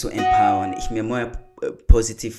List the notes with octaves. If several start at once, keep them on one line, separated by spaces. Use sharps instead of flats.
F#4 D#5 F#5